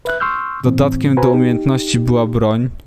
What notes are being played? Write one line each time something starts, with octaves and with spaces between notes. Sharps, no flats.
B4 E5 F#6
C6 C#6 E6 F6 G6
A2 E3 C4
F#4 B4 C5 G#5 A#5
D#4 G4